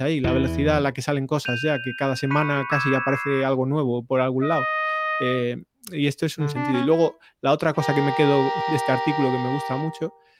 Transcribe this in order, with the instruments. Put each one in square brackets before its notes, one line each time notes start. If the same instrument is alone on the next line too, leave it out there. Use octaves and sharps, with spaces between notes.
[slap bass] E2 E3 [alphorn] E4
[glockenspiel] G6 D#7 F7
B5 C#6 F#6 B6 C#7 D#7
D6 E6 G6 G#6 E7
C7
[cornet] D#5
[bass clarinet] D3
D4
C#4
E4
[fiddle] G4 A#4